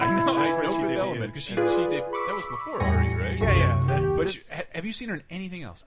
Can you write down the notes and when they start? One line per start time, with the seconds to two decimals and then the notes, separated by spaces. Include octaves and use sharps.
0.01 E4
0.37 E3
1.57 F4 G#4 B4 D5
2.13 B5 C#6 D6 E6 B6
2.80 E2 A2 G3 G#5 A#6 C#7
3.41 B1 F#2 C3 C#6
3.85 D#2 G4